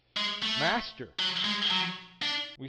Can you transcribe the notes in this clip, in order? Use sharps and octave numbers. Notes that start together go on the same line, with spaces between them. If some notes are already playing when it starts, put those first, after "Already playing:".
G#3
A3
F#3
G#3
F#3
D4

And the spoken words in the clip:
Master, we